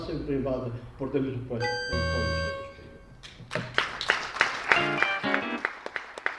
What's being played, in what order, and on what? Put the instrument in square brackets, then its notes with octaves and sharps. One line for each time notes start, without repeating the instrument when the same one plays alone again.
[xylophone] B4 G#5 B6 [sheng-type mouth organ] G6
[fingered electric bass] E2 [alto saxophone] C#5
[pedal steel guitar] D3 G#3 F4 F5
D5 G5
G#3 C#4 F#4
A#3 B3 D4 E4 G4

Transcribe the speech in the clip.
sempre lembrada por dentro do poeta António José Casqueiro.